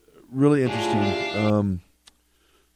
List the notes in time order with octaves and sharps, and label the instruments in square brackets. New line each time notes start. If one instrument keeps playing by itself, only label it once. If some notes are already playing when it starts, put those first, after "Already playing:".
[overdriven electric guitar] A2 [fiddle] D4 G#4 [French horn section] E4 F4 G4
[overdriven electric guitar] D4 [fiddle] F5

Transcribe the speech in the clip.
really interesting. Um,